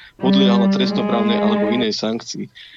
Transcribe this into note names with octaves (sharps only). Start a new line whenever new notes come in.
G3
G#3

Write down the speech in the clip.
podliehala trestnoprávnej alebo inej sankcii.